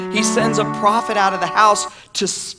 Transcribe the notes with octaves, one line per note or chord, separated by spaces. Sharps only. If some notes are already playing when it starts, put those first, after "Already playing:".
Already playing: F#3
A3
D4
D3 D4 F#4
A3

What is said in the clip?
He sends a prophet out of the house to